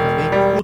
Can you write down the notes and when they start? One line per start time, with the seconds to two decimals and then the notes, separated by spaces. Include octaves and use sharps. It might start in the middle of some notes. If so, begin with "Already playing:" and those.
Already playing: E1
0.32 G3